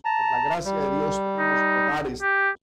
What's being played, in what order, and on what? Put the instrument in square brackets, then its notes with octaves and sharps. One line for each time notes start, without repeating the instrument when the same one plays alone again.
[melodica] A5 A#5
G3
[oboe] D#4
G4